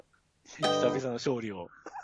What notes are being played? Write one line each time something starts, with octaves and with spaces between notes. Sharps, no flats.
G2 D3 B4 D#5 G5